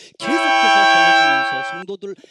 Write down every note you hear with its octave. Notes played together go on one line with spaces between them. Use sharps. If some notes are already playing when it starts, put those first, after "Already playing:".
E4 C#5 G5